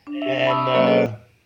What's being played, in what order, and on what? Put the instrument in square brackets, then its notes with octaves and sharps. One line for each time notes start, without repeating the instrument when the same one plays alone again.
[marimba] D4
[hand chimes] G4 E5
[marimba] A5 D#6 [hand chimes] B5 C#6 E6
[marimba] F#3 A#3 C#4 [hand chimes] A#4 C5
[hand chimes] G#4 D7 [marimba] A4 C5 C#5